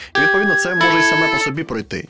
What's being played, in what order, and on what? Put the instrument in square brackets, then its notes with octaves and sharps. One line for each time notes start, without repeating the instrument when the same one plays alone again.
[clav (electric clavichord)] G4 [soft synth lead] G#6
[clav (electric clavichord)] E4 [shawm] A4